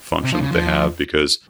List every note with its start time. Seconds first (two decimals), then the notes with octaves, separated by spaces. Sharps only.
0.24 C3
0.33 F3
0.42 C#3
0.51 F3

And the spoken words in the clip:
function that they have because.